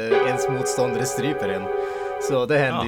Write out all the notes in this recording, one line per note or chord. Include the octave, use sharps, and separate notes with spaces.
G4 G#4 B4 C#5 F#5 G5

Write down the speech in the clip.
ens motståndare stryper en. Så det hände Ja.